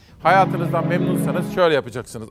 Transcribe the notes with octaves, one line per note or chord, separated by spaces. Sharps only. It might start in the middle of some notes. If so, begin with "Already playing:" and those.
F#2 C#3 E3 G#3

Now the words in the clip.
Hayatınızdan memnunsanız şöyle yapacaksınız.